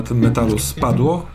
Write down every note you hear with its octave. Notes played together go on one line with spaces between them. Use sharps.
A#2 C4 D4
D#1 E2 A#2 B3
C#2
B1 D#3
C3 F3 F#3 A#3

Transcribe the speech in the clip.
metalu spadło